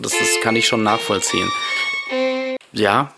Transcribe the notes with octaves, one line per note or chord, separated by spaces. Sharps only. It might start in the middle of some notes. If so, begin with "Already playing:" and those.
F4 A4
C#7
A#4
D6 A#6
C#6
C4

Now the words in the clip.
das, das kann ich schon nachvollziehen. Ja,